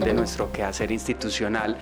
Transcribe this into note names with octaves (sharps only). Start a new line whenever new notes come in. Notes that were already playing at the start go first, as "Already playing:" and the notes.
F#3
G#2
F3